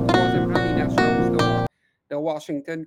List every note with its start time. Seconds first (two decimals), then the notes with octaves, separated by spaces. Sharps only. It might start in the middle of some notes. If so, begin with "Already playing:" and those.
Already playing: C2 A#2 F3 A#3
0.09 F4
0.13 A#3 F#4
0.34 F3
0.55 A#2 F#4
0.76 C2
0.98 A#3 F#4
1.18 F3
1.39 A#2 G4